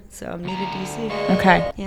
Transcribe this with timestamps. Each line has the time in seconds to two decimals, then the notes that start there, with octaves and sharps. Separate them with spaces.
0.45 D2 A#5
1.10 G#3 D5 F5 C#6